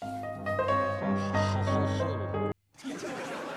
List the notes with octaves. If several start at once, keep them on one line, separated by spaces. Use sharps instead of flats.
G#1 F5
D#5
G2 G3
D#5
C5
G#1 C#5
G2 G3
G1 D#5
F2 D#3 G3 C#5
G1 C5
D#3 G3 G#4